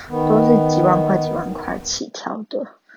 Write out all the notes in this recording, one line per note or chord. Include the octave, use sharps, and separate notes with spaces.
D#3 B3